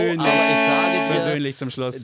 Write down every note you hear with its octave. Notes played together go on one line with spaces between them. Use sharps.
A3 C#4